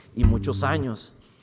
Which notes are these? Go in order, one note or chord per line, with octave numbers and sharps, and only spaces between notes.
G2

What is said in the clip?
y muchos años.